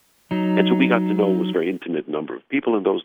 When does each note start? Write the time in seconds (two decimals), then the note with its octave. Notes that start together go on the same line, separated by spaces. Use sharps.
0.31 F#3 D#4